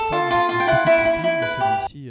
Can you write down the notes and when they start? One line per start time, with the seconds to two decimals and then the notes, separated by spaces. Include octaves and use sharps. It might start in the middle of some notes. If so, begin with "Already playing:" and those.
Already playing: A4
0.12 F4
0.31 F4
0.49 F4
0.60 G5
0.67 E4 F#5
0.87 E4
1.05 E4
1.24 E4
1.42 B4
1.60 G4